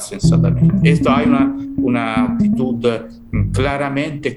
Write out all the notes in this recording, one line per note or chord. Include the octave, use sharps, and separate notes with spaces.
B1 B2 E3
E3
G3
E3
C#4
B3
A#3
B3
C#4
C#4
B3
A#3
G#3
A#3
G#1 G2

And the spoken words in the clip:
sensatamente. Esto hay una, una actitud mm, claramente